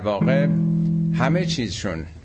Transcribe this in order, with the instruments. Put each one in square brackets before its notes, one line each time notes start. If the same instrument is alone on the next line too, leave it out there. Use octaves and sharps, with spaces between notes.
[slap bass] E3 G#3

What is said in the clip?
واقع همه چیزشون